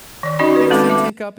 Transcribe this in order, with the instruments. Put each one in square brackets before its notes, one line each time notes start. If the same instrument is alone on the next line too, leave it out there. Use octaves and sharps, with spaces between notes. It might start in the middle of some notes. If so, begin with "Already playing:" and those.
[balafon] D#3 D5
C#4 D#4 F#4 D5 D#5 B5
F4 B4
G#3 C4 A4 F5 B5 D6
E5 D6